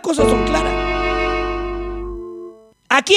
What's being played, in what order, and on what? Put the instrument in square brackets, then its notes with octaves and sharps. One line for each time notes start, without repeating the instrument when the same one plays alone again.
[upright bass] G1 [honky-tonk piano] A3 [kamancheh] D#4 F#4 [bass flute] F4